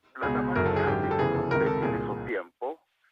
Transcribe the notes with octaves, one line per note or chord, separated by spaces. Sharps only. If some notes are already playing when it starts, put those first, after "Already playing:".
C#2 B2 G#4
F#1 F#2 D3 A#4
A4
G#4
G#1 F#2 D3 G4
G4
A4
F1 E2 C#3 E3 G#4
A4
C#2 C3 D#3 A#4
A4
C2 A#2 G#4